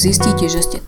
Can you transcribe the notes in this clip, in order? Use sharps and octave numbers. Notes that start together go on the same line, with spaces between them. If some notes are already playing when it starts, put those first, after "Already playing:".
Already playing: F#2 D#3 F#3
F#4 B4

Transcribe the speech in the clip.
zistíte, že ste